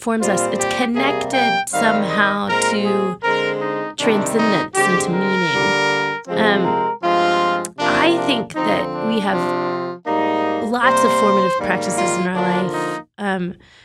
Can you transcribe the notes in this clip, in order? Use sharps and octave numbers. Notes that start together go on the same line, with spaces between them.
A#2 G3 C4 F4
G4
C3 G3 A#3 G#4
G5
G#2 D#3 G3 C4 F5
D#5
A#2 G#3 C4 A#4
G#4
D3 G#3 C4 A#4
D#4
C3 D#3 G3 C4 D4
D#4
D3 G#3 C4 G4
A#4
D3 G3 A#3
C3 F3 G#3 C4
A#4
G2 F3 G#3 C4 F4
C3 F3 A#3 D4
D4
D3 F3 C4 D#4
D4
C3 F3 C4
G#2 G3 A#3 D#4
C3 G3 A#3 C5
G#2 D#3 G3 A#3
F4
D3 F3 A#3 D4
D#4